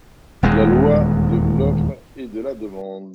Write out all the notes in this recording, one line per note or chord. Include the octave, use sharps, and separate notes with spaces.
D#1 E2 G#3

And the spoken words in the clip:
La loi de l'offre et de la demande.